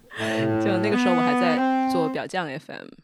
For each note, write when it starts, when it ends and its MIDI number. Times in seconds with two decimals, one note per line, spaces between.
0.19 0.91 45
0.92 1.54 59
1.58 2.11 60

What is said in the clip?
就那个时候我还在做表匠 FM，